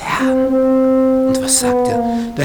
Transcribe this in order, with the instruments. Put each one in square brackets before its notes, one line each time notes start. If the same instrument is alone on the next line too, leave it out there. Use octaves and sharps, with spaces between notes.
[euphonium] C4
C4
B3
A#3